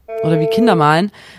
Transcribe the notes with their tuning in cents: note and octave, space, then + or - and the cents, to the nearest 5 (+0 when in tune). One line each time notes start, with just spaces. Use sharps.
A3 +30